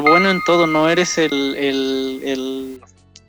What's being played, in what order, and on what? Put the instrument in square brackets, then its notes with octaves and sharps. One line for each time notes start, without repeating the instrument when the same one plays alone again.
[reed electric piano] D#6 [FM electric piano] C7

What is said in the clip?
bueno en todo, no eres el, el, el